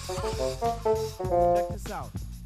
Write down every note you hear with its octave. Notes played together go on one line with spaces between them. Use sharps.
F#3
A3
C3
A#3
A3
F#3
F3